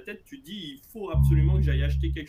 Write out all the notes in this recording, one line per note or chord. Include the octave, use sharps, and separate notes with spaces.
C#2